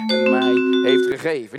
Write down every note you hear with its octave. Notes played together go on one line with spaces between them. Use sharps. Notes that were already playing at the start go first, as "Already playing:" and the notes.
Already playing: A3
F#4 C5
C4
F#4
C4
F#4
F#4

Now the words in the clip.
en mij heeft gegeven.